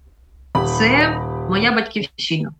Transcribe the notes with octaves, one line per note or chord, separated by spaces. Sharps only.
D#1 G4 B5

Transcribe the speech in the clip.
це моя батьківщина.